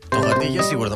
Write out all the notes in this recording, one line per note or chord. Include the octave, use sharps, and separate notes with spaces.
C3 C5
D5
C5
C3
G3 D#5